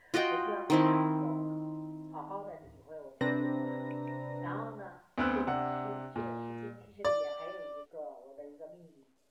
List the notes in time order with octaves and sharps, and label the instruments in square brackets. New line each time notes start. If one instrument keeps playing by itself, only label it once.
[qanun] F4 F#4 D#5 G5
D#3 C4 E4
[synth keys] C3 C4 D4 B4 A#5 A#6
[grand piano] D2 B3 C4 E6 F#6
C3 D4 F#5
A#2
D5